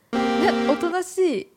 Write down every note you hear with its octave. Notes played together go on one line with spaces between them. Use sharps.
A#3 C4 G4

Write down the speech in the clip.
ね？おとなしい。